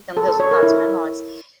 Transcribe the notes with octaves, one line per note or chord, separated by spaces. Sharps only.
A4
A4
C#5
A#4
E4